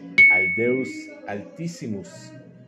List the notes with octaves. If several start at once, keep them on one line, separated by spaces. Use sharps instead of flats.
C#7